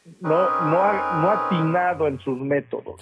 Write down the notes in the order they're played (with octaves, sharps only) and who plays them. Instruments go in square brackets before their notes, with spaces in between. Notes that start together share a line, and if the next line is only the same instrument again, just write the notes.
[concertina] C4 C#4 D#4 G#4 A#4 B4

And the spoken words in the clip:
no, no, ha, no ha atinado en sus métodos.